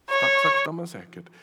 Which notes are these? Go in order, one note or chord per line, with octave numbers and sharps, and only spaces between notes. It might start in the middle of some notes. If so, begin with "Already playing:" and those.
C#5